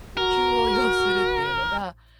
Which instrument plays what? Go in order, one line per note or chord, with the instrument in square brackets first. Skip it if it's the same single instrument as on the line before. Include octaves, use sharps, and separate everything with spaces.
[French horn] F#4 [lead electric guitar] A#4